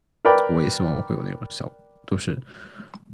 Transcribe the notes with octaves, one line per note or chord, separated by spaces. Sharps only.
A#4 B4 D5 G5 B5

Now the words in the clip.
我也希望我会有那种效果，都是